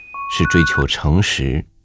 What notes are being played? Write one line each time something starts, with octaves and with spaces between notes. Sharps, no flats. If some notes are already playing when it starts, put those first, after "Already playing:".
Already playing: D#7
C#6
F#6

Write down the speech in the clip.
是追求诚实，